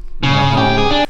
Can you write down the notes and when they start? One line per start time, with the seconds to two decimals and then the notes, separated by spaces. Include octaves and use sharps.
0.23 C#3
0.58 G4
0.78 G#4
0.91 D4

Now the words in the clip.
嗯然后